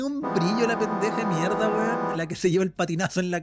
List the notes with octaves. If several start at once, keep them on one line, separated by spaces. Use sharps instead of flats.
E3 F3 G3 G#3 B3